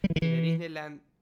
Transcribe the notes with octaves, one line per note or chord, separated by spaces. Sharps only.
G3
E3
D#3
E3